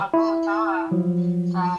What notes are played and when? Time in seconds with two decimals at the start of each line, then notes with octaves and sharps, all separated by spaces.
0.14 E4
0.91 F3 F#3